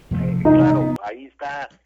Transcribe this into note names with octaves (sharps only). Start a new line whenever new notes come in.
C3 F3 A3
C3 E3 G#3 C#4 D#4
B3